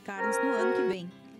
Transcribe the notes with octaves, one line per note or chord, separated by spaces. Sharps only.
C4 C#4 A#4
F#4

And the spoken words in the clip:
carnes no ano que vem.